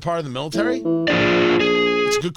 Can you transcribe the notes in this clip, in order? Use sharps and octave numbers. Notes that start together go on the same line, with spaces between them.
A2
E3
A#1 F4 G#4 D5
G#4